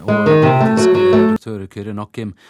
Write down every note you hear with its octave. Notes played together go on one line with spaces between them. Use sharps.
G#3
D#3
C3
A3
F#3
F#3
A3